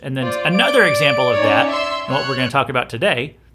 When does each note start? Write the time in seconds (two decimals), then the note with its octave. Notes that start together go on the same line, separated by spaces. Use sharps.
0.22 F4 C5 D5
0.54 D5 D7
1.36 C#4 D#4 C#5
1.70 E5 C6 E6
2.08 C#5 F#6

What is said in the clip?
And then another example of that, and what we're going to talk about today,